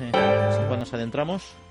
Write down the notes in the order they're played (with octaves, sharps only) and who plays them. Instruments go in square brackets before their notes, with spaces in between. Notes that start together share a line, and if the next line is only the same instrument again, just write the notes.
[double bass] G#2 [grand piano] G3 A4 [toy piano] C5 D5 [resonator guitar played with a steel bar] G5